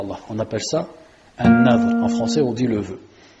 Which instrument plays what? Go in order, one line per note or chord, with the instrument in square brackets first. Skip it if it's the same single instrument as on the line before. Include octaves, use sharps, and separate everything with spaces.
[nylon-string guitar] A#3